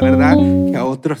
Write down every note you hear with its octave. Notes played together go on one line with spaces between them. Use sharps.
F#2 C4
D4
F#3 C#4